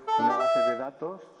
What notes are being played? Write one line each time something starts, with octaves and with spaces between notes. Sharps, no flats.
A4
D4
G4
E5